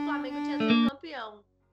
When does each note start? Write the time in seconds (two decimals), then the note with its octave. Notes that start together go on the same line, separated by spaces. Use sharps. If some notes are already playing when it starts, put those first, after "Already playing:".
Already playing: D4
0.29 D4
0.60 A3
0.70 A#3